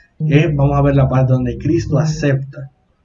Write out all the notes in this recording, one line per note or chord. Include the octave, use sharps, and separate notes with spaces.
D#3
B1
G1
D#2
B2
C2
G#2
D#3
G#1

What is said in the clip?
es, vamos a ver la parte donde Cristo acepta